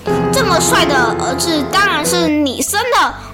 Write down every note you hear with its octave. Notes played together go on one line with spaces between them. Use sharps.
E2 C3 F3 G#4
G#4
A4
F4
E4
F4
F3 B4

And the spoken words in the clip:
这么帅的儿子当然是你生的，